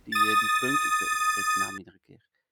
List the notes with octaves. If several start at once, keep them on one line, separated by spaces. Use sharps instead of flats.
D#6 A6